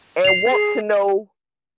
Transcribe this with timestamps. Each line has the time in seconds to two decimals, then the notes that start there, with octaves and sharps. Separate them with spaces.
0.25 C7 F7
0.51 G#4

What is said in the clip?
and want to know